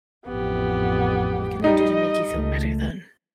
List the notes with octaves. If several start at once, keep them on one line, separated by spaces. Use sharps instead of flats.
A1 F2 B3 G4
G3 D#4 D#5
C#2 A3